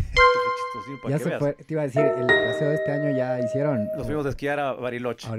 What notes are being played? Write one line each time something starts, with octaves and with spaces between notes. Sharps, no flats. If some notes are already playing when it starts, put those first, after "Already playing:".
B4 C6 F6 G6
E4 F#4 A#4 E5
G4 D#5 A#6